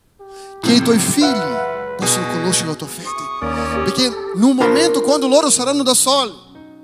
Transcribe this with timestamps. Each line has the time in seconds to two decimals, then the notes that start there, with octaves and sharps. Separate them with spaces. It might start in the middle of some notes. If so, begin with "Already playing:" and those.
0.20 G4
0.63 A2 C3 F3
1.21 F4 B4 E5 F#5
2.02 B2 G#4
3.06 C#6 D#6
3.42 D#2 A#3 C#4 D5
3.76 G4
4.12 A4
4.60 D4 F4 A#4 C5 B5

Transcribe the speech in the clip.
Che i tuoi figli possano conoscere la tua fede. Perché un momento quando loro saranno da soli,